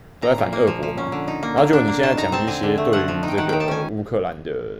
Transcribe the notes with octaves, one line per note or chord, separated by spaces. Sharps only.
A#2 A#5
A#2
A#3
F3
F3
C#4
D3
D#4
A#3
D3
D4
A#3
B2 A5
D#4 A#5
C4 A5
D3 G#5
D3
A3
F3 F#5
F3
D#4
G5
D#3 F#5
D#3 G5
A5
C#4 G#5